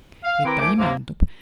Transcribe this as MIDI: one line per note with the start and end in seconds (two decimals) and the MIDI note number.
0.24 0.44 77
0.45 0.57 51
0.45 0.57 60
0.45 0.57 64
0.45 0.57 71
0.45 0.57 82
0.45 0.57 86
0.59 0.70 36
0.59 0.70 57
0.59 0.70 70
0.59 0.70 72
0.59 0.70 80
0.59 0.70 86
0.78 0.91 39
0.78 0.91 44
0.78 0.91 48
0.78 0.91 54
0.78 0.91 58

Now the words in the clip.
et ta imendub,